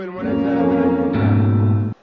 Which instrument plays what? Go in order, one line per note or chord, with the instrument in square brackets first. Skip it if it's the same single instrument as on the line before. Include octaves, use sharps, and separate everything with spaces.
[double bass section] F2 A#3 C#4
[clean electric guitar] G#2 B2 A3